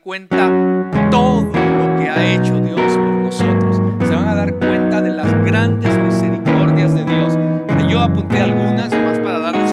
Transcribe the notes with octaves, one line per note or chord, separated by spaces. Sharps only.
F#3 C#4 F#4
E2 C#3 G#3 C#4
E3 A#3 C#4 F#4
B2 F#3 B3 D#4
F#3 B3 F#4 A#4
G#2 F#3 A#3
F#2 E3 B3
F#3 B3 D#4
G#2 E3 A#3
A#2 F#3 A#3 E4
D#3 A#3 C#4 E4 B4
E3 B3 D#4
F#2 C#3 E3 G#3
A#2 G#3 B3
A#3 D#4 G#4
G#3 D#4 F#4